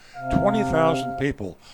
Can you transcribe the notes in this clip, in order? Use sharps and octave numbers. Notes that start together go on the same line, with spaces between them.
C3 F5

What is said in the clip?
20,000 people